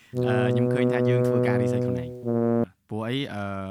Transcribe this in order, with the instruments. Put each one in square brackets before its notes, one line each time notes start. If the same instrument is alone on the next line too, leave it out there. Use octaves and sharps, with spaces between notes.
[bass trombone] B2
A#2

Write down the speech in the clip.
អឺខ្ញុំឃើញថាយើងធ្វើការ research ខ្លួនឯង បាទព្រោះអីអឺ